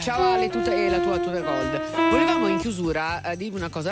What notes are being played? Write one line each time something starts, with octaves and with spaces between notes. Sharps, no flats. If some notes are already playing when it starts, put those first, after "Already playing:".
F#4
F4
D#4
E4